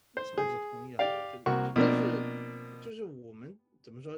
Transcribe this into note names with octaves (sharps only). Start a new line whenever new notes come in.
C5
G#4
G4 D5 F5
C2 A#3 F#4 C#6
B2 F3 A#3 C4 D4